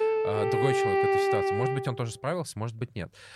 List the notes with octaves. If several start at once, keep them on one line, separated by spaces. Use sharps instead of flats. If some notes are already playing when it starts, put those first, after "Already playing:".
Already playing: A4
G4